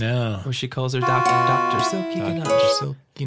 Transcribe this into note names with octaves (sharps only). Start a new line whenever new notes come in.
F4 F#4
B2 F#5
E4
G#4 B4 C#5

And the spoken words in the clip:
No. Where she calls her doc, Dr. Silky Ganache. Just Silky